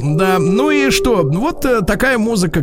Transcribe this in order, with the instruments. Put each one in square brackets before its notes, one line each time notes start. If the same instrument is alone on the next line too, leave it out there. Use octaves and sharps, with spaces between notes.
[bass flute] G4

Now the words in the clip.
да. Ну и что, вот э, такая музыка.